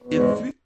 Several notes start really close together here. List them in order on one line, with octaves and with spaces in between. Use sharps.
B2 E2 G#2 G#3